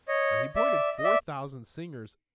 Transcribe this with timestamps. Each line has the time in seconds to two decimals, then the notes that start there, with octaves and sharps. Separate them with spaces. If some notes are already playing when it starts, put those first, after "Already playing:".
0.08 C#5 D#5
0.55 D5 E5
0.98 D#5
1.04 D5 E5